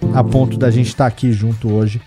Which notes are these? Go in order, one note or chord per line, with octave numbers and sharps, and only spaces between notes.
A2 C3 F3